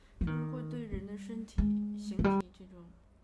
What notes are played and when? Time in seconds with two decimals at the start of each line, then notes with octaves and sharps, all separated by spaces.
0.21 F3
0.27 D#3
0.92 G3
1.58 G#3
2.19 F3
2.24 G3